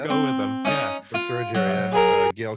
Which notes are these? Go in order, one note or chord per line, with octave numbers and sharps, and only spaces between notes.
C4
C#4 D#4
F4
F#3
G#4 A#4